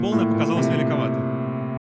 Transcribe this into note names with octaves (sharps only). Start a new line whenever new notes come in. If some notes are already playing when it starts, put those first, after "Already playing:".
Already playing: A#2
A2
A#2
C3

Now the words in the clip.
полная показалась великовато?